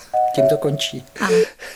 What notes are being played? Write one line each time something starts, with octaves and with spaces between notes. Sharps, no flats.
D#5 F#5
C#5 E5
A4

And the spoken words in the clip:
tím to končí. Ano.